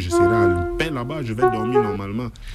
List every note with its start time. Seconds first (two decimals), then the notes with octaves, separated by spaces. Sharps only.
0.11 F4
1.42 F#4
1.75 G#4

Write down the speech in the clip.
Je serai en paix là-bas, je vais dormir normalement.